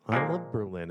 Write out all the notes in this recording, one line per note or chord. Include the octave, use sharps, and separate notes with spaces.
A#2 F3 G#3 A#3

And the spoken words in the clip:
I love Berlin.